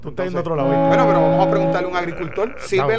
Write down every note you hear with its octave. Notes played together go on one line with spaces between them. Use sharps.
E3 C#4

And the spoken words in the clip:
Tú estás yendo a otro lado, ¿viste? Bueno, pero vamos a preguntarle a un agricultor, ¿sirve Vamos.